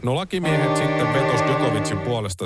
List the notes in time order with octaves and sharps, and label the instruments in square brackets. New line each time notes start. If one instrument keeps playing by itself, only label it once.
[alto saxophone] D#3 [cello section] D4 G4 C#5